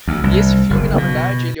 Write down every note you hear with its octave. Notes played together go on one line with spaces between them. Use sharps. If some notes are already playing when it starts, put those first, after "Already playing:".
D2
C2
F#1
B2